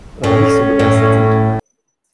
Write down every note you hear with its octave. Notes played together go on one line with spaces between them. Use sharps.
A2 C#4
A2